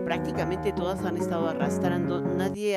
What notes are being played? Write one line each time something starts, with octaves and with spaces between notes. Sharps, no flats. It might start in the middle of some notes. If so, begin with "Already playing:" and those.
Already playing: F#3 B3
D#2
D#2
D#2
F#3
G#2
F#3
F#3 C#4
B3
F#2 G#3
C#3
C#3
F#2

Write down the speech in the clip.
prácticamente todas han estado arrastrando. Nadie